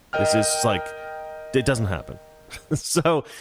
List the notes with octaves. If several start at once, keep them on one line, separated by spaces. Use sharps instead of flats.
A#4 D#5 G5 F6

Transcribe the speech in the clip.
It's just like it doesn't happen. so